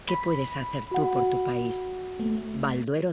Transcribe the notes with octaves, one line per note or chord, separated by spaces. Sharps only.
B5
F#4 F#5
A3